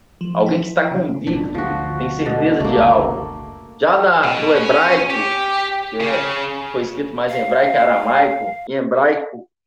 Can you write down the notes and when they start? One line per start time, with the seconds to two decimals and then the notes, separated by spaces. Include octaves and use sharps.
0.21 F3
0.46 E4
0.91 C#3
1.27 F#1 B2 D4
1.55 D2 F3 F#4
2.26 B2 D3
2.60 F#1 C#2 A3 A#3
4.23 B2
4.55 C#4
5.10 G4
6.00 C#3
7.29 F5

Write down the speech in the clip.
Alguém que está convicto, tem certeza de algo. Já na, no hebraico, que é, foi escrito mais em hebraico e aramaico, em hebraico,